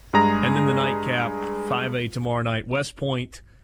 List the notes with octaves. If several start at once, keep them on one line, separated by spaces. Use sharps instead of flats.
G2 G#3 G#4 A#5 A#6